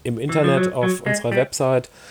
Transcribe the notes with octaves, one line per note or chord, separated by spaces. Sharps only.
E3
F3
F#3
F#3
G#3
G3